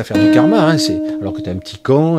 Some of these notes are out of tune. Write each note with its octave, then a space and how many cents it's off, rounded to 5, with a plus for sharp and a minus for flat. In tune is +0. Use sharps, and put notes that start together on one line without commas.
D#4 -10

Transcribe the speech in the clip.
à faire du karma. Hein, Alors que tu es un petit con